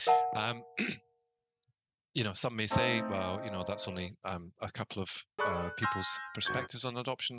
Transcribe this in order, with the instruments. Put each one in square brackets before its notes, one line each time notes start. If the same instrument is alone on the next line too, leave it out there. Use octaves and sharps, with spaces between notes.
[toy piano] A#4 E5 F#5 A5
[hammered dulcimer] A3 C4 D#4
[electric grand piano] G#4 A4 D5 B5 C#6 F#6
G#5 C6 E6 F6 G6 A#6
G1 F#4 C#6 G6 G#6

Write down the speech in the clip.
Um, you know, some may say, well, you know, that's only um, a couple of uh, people's perspectives on adoption.